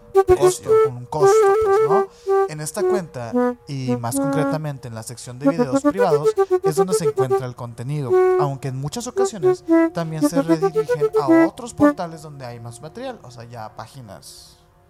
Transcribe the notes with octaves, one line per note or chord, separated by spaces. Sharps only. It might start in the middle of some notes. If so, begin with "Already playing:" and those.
G4
F#4
F#4
A4
G4
A4
G4
A4
G4
A4
G4
G4
F#4
B3
B3
C#4
C#4
B3
C#4
D4
B4
A4
A4
G4
F#4
G4
G4
A4
A4
G4
G4
F#4
G4
F#4
E4
D4
C#4
E4
G4
A4
B4
A4
A4
E4
D4